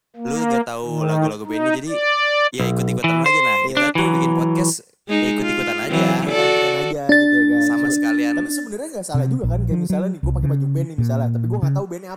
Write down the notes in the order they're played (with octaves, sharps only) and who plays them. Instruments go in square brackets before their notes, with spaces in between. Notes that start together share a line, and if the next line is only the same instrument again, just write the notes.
[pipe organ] A#3
D#3
D#4
D5
[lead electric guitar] B1
E3
C5
D4
E3 F#3
[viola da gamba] G#3 D#4
F4
E3 F#3 C4
F#4 A4 D5
[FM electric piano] D4 A6
[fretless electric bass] C3
A#1
F3
F#3
C2
C#3
A#2
C#3